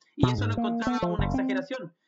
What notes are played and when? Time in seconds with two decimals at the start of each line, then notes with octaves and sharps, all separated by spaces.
0.23 B2
0.38 G#2
0.57 A#3
0.87 B3
1.02 F3
1.18 F#1
1.34 C4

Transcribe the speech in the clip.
y eso lo encontraba una exageración.